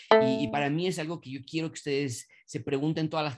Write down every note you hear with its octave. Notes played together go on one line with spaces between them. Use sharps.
A3